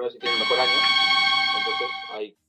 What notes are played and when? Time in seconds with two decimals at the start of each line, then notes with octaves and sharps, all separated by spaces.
0.23 G5 C#6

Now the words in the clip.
Messi tiene el mejor año. Entonces ahí